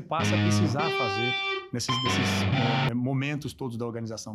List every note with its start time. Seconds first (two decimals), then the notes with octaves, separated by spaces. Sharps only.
0.20 G#2
0.80 G4
1.90 C6
2.06 G2 F#4
2.51 C#3 G4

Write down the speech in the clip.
passa a precisar fazer nesses, nesses é, é, momentos todos da organização.